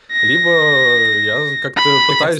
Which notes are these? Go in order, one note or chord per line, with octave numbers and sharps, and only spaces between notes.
A#6
B5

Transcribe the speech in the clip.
либо я как-то Ты как пытаюсь...